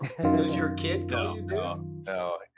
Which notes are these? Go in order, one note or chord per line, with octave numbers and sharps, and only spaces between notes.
F#2 D#3 F4